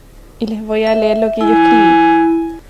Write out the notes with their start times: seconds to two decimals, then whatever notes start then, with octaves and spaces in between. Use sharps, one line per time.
0.87 E5
1.41 E4 G#5